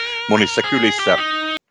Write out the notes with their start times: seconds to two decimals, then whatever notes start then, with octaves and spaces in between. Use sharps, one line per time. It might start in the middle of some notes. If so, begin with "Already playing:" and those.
Already playing: A#4
0.64 G#4
0.99 G4
1.18 D#4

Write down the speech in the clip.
monissa kylissä